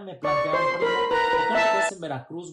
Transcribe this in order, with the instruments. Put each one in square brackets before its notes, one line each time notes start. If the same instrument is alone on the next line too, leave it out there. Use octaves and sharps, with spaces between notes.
[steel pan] D5 [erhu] C#6
[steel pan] C5 [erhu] C6
[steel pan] A#4 [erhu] B5
[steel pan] B4 [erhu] A#5
[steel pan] B4
[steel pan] E5 [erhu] A5